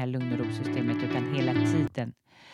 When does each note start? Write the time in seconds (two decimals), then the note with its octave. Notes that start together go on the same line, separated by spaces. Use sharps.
0.20 E3 E4
0.31 D4
0.42 A2 E4
0.65 E3 D4 F#4
0.76 E4
0.88 E3 D4
0.99 E4
1.10 E3 D4 F#4
1.33 E3
1.40 E4
1.55 A2 D4